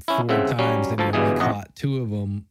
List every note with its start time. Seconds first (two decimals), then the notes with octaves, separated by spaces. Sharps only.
0.08 C#4 E4
0.29 C2 C#3 C4 E5 F#5
0.59 F#3 G3 C#4
0.98 D2 F3 A4 A5
1.13 G1 G2 B2 E3 G#4
1.40 A1 F2 D#5 F#5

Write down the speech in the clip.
four times and he only caught two of them.